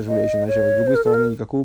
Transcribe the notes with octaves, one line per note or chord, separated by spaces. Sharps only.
D#5
C#5
C5
A#4
A4
A#4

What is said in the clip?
оживляющее начало, с другой стороны, никакого